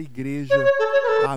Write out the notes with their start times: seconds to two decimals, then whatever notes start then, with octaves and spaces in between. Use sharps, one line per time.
0.50 C#5
0.64 C#5
0.79 A4
0.92 C#5
1.02 B4
1.07 A4